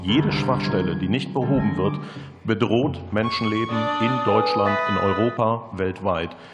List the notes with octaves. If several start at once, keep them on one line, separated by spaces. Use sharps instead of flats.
G1 C#2 D3
C2
A#2 F#3 G#6
D3 G3 A3
G#3 G#5 A#6
D6
C#6
D4 D5 D#6
B4 G#5
B4 E5 A6 B6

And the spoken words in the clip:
Jede Schwachstelle, die nicht behoben wird, bedroht Menschenleben in Deutschland, in Europa, weltweit.